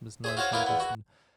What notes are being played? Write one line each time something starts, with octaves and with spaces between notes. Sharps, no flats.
G#4 C5 E5
F4 F#4 C5 C#5 F5
A#3 B3 E4 F4 A#4
E2 B3
F#4